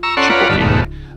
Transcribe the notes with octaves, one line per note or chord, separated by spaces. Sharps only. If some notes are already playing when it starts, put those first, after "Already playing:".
A#5 C#6 E6
C#4 A4 D5 F#5 C6 C#6
F4 B4 C#5 D5 F#5 A#5
G2 D#3 A5 B5
D#2 G#2 B2 A3